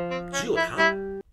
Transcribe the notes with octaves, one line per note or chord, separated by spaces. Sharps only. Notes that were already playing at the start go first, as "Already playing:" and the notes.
Already playing: F3
C4
C#4
E4
G3 E4